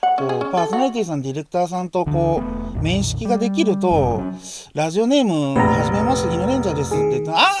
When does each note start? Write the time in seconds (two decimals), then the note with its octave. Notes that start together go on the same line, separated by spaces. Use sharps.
0.03 F#5
0.18 C#4
0.29 G#4
0.41 C#4
0.57 A4
0.73 F#4
2.06 D2 D3
2.36 E1 A3 B3
2.75 B1 F2 A#2 D#3
3.25 G3
3.91 G1 F#2 C3
4.14 F#3 C#4
5.56 F1 A#1 B4 A#5
6.91 D#3 G#4